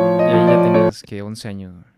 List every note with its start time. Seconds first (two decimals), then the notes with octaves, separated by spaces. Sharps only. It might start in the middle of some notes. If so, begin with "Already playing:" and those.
Already playing: A2 F3 C#5
0.19 D#5
0.33 F3
0.47 D5
0.74 A3 C#5